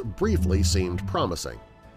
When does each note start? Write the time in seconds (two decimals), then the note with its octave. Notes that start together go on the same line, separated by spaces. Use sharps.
0.23 E2
0.39 F#2
0.56 F#2
0.72 F#2
0.95 G2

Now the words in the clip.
briefly seemed promising–